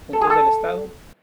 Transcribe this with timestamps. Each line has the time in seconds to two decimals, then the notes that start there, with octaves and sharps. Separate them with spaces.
0.13 A4
0.22 G#4
0.30 A4